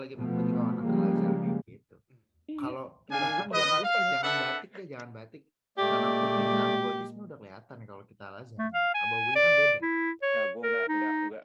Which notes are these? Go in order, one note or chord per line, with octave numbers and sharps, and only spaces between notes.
B2 F3 A3 B3
C#3 F3 G3 G#3 A#3
D4 F5 G#5
B4 D#5
F5
D4 A4 B4 E5 F#5
A#2 G#3 A3 G4 D5
A3
F5
G#5
D5
E4
C#5
A#4
D#4